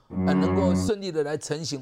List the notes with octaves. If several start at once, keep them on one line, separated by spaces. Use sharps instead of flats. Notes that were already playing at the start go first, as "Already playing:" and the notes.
F#2